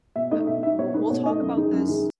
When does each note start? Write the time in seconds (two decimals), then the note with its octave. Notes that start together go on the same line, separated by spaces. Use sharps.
0.16 B2 E5
0.31 A3 D#4 D#5
0.47 B2 E5
0.63 A3 D#4 E5
0.78 B2 C#5
0.94 A3 D#4 B4
1.10 B2 C#5
1.26 A3 D#4 D#5
1.41 F#2
1.57 D#3 G#3 D#4
1.72 F#2
1.88 D#3 G#3 D#4